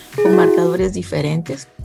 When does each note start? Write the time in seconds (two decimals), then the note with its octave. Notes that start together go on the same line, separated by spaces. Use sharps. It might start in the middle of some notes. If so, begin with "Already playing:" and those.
0.18 G#4
0.26 E4
0.33 F#4